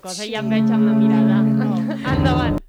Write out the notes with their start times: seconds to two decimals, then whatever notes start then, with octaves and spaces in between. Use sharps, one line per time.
0.34 C#3 A3
2.05 A#1 E2 G2 D3 D#3 F#3